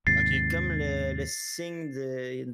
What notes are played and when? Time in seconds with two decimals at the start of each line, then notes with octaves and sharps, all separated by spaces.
0.07 D#2 G#2 C3 A6 C7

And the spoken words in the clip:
Ok. comme le, le signe d'une